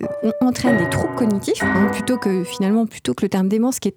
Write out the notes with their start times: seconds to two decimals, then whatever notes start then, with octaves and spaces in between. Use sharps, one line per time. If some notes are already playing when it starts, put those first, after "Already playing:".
0.03 D5
0.65 F#2 B2 D3 C#4 A#6
1.60 C2 G#2 C3 F#6 A#6 C#7
1.83 B3